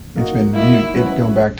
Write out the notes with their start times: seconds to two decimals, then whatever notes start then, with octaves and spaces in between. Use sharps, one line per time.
0.16 A#3 D#4 F#4
0.55 A#3 D#4 E4 F#4
0.94 F#3 C#4 F#4 B4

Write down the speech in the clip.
It's been it, going back.